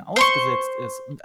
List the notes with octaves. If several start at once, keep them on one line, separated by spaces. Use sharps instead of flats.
C5 C6 C#6